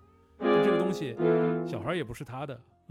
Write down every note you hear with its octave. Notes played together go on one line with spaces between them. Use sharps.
G#3 C4 F4 G#4 D5
E3 B3 F4 A4